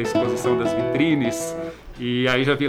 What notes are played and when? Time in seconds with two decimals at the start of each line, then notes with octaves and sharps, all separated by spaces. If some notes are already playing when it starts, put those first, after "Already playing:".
0.04 B3 A4
0.15 E4
0.20 B2 F#4
0.35 E2
0.44 F#4
0.50 E2
0.65 B3 E4
0.79 B2
0.95 E2
1.10 E2
1.24 B3 E4
1.40 E3
1.55 F#2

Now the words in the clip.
exposição das vitrines. E aí já vi